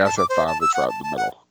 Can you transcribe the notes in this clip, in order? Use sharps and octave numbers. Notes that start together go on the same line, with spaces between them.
A5
D6
C5
A5
E6
F#5
A5
A5
F#5